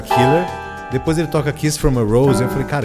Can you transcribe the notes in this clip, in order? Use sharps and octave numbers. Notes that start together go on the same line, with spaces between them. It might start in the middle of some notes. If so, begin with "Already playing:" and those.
G4 A#4 E5 G#5 A5 B5
G#2 F#3 G3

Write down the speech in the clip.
Killer, depois ele toca Kiss from a Rose, e eu falei, cara,